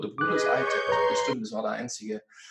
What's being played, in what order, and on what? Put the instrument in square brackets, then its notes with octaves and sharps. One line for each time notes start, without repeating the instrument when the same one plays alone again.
[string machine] G#4 B4 D#5 [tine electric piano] D6 F#6
[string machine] C#5 C#6 G6
[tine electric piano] B4 A#5 [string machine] C6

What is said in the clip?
Der Bruder ist Architekt. Das stimmt, das war der einzige.